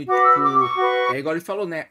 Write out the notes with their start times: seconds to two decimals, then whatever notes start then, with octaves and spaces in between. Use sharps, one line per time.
0.07 F#4 B4 D6
0.24 E6
0.42 D6
0.60 C#6
0.77 F#4 B4